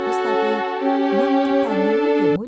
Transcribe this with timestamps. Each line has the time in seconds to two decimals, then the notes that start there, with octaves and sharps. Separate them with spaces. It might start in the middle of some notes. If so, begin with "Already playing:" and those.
Already playing: C#4 F#4 A4
0.79 C#4 G4
1.69 D4 A4